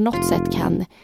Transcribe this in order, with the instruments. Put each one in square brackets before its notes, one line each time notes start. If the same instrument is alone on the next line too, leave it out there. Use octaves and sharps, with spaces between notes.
[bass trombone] F1 [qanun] F4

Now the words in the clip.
något sätt kan